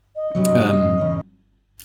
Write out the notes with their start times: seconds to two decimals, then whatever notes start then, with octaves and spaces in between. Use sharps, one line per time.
0.16 D#5
0.35 G2 C3 F#3
0.73 G#2 F5
0.98 E2 C#3 C#4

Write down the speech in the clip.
ähm,